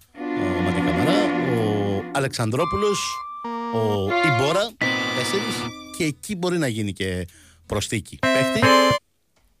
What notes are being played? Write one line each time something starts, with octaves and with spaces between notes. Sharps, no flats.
F3 B3 D4 F4 F#4
C6 D6
A#3
F4 C#5 F5
A#2 B3 C4 D#4 D6 B6
C4 E5
C4 G#4 A4 D5 C6